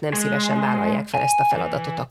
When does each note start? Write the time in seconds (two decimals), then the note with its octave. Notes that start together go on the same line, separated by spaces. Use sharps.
0.13 G#3
1.14 G#5
1.52 E3